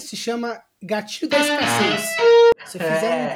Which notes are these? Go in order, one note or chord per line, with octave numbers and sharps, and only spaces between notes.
D4
A#2
G#3
E5
A#4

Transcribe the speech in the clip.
Se chama gatilho da escassez. Se eu fizer é.